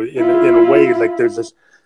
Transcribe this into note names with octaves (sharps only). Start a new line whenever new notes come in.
E4 F4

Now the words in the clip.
in in a way, like there's this